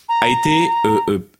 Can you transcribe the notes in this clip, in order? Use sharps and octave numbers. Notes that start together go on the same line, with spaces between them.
A#5